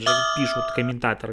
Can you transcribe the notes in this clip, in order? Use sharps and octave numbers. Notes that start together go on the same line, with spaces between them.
E5 D6 D#6 F6